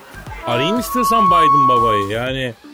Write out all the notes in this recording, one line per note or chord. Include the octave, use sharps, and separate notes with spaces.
E4
C#6